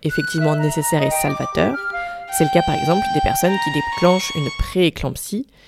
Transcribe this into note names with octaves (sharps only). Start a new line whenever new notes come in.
F#6
E5
A#5
A#5
D#5
G5
D6
G4
F6
F5
G5
A#5
C#6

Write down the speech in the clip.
effectivement nécessaire et salvateur. C'est le cas par exemple des personnes qui déclenchent une prééclampsie,